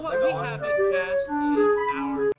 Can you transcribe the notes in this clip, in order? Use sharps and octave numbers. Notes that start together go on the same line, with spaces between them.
C5
D3
D5
G4
C#5
D4
G#4
B5
C#4
G#4